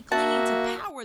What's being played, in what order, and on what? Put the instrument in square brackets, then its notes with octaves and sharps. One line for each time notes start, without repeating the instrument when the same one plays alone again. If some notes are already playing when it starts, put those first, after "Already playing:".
[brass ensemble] A#3 [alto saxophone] F#4 [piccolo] E5 [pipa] A5